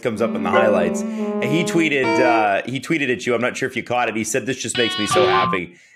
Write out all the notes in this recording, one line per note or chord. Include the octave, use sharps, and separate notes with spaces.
G3 A3
F#4 C5 D5
G#3
E4 A#4
F#4
A#2 F3 F#4 F#5 D6
C6 D6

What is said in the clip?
comes up in the highlights. And he tweeted, uh, he tweeted at you. I'm not sure if you caught it. He said, "This just makes me so happy."